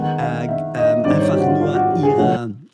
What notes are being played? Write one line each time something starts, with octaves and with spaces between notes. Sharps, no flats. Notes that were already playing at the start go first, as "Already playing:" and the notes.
Already playing: D#3 G#3 B3 D#4 F#5
F5
E5
D#5
G#2 D#3 G3 C4 D#4 D5
C#5
G4
F#4
F4
F4
F#4
G4
G#4
C#3 F3 A3 C#4 F#4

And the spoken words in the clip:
äh, äh, einfach nur ihre,